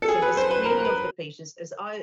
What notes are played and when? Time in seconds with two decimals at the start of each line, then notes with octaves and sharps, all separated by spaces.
0.02 A4
0.08 G#4
0.22 B4
0.37 C5
0.51 B4
0.65 A#4
0.85 B4